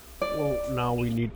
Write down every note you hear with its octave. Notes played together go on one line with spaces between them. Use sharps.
D5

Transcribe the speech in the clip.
Well, now we need